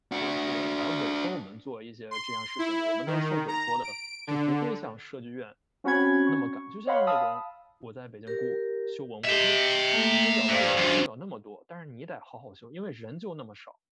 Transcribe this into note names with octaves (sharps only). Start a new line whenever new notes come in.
D4 F#4
C6
E4
D#3
A#5
D7
D3
C4 C#4 F#4 F#5 B5 G#6
C#6
C#5 D#5 F5 F#5 B5 C6
F5 A5 B5 D#6 E6
G4 A#4
G4 D#5 E5 G5
A3 A#3 A4
G2 C5 D5 F5
F#2 D4 F4 F#4 C5